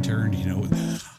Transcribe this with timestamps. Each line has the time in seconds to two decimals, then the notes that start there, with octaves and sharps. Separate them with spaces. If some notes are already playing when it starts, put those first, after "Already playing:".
Already playing: C3 F#3 C#4
0.72 E3 A3 C4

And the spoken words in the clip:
Tarantino.